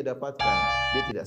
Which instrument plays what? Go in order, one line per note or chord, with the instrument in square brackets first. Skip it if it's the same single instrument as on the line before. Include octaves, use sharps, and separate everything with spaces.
[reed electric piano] C2 F5 G#5 [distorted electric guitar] D5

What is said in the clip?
dapatkan. Dia tidak